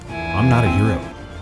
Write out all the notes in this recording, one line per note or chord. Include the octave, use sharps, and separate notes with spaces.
E2 A#3 E4 G#5
C4